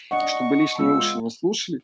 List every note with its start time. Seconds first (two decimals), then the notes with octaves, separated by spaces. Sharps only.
0.11 D4 D#5 F#5 C#6
0.79 G#3 B3 F4 E6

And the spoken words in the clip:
чтобы лишние уши не слушали,